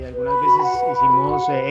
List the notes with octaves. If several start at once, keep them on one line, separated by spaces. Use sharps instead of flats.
B4
B5
F#4
F#5
B4
B5
F#4
F#5
B4